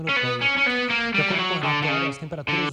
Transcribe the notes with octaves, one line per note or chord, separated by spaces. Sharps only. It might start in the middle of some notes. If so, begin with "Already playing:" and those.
C#4
B3
C#4
C#4
B3
A#3
G3
E3
F#3
D3
D3
C#3
D3